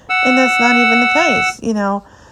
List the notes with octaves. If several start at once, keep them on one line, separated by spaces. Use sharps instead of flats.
F#5 E6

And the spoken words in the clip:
And that's not even the case, you know.